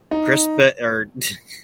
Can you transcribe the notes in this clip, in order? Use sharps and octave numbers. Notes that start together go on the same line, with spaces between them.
D#4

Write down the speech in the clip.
Chris Be- or